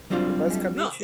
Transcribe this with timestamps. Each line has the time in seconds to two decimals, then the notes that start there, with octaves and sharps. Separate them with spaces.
0.10 F#3 G3 C4 D4 D#4 F4